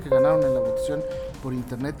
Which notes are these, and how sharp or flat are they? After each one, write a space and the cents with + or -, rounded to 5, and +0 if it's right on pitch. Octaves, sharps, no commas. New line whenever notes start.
C5 +10